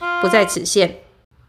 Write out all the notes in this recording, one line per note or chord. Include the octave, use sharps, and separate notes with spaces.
F4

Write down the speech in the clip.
不在此限。